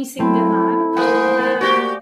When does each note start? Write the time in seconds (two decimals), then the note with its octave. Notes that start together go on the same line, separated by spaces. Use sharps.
0.19 F#3 A3 C4 E4
0.97 A#3 C5 F#5 G#5 D#6
1.61 F#4 G4 D5